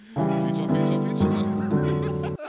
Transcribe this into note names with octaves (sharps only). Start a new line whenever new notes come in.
C#3 E3 G3
D3 G3 B3 E4
G#2 D#3 F#3
F2 D3 F#3